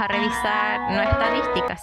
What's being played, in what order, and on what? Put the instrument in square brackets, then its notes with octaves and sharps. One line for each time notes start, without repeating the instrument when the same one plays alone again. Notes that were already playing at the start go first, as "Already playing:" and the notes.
Already playing: [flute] B5
[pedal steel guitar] A#3
B3
[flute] C#6
B5
A#5
G#5
E5
[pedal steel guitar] C#4 [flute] C#5
[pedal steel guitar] D#4 [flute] B4
[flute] A#4
[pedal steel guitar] B3 [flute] B4